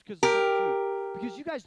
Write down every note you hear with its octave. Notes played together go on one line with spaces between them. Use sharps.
G4 A#4